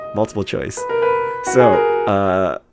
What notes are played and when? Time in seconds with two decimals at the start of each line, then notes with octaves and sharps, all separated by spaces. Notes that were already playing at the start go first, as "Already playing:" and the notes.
Already playing: D#5
0.77 B4
0.89 A#4
1.02 B4
1.47 F#4
1.60 G#4
1.73 A#4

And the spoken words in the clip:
multiple choice. So, uh,